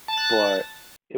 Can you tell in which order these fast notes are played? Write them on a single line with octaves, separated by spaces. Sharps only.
A5 A6 F#6